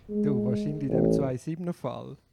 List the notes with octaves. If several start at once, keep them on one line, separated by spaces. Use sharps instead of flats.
G#3
A1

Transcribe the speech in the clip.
Du, wahrscheinlich in dem 2.7er-Fall